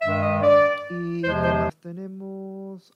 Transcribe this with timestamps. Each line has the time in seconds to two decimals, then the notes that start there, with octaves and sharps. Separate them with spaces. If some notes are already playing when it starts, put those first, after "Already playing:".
0.02 G2 D#3 G#3 E5
0.22 D#5
0.42 D5
1.23 E2 C3 F3 G#3 C5
1.43 C5